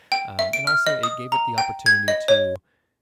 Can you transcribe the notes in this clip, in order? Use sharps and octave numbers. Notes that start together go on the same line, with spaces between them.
G5
E5
D7
F6
D#5
D#6
A#5
G5
G#6
D#5
C#5